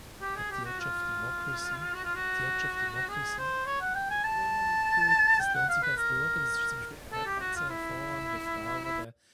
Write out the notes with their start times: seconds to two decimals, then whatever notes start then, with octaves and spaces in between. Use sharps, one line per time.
0.21 G4
0.36 G#4
0.51 G4
0.65 F#4
0.79 F4
1.94 F#4
2.04 F4
2.15 F#4
3.09 G#4
3.39 C5
3.66 C#5
3.81 F#5
3.95 G5
4.10 G#5
4.24 A5
5.39 G5
5.54 F#5
5.69 F5
5.83 B4
5.97 A#4
7.12 A4
7.26 G4
7.40 F#4
7.55 F4
7.69 E4
8.84 E4